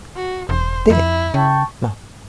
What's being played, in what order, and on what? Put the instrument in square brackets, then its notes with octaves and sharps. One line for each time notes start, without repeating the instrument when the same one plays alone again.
[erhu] F#4
[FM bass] E1 [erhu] C5
[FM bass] F2 [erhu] E4
[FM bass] C#3 [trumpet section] G5 A5 C#6